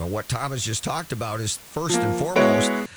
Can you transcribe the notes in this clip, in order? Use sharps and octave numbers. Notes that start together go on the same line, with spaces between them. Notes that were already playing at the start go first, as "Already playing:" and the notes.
F3 A#3
G#3 B3 E4 F#4 C#5 D7